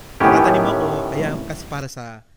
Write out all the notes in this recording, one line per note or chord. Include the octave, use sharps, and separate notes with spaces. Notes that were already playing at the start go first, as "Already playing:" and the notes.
A2 D#3 B3 C#4 G4